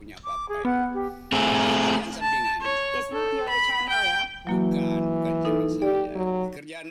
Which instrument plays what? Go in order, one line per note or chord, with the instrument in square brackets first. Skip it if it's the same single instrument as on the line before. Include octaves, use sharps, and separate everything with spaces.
[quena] D6
G#4
[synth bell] B3 [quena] F#5
[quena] G4
[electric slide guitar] A3 C4 G#4
[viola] A5
C#5
A4
B5
G5
[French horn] E3 [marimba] F#3 A#3 F#4
[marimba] D#4 A4
[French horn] G4 [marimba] D5
[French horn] F#3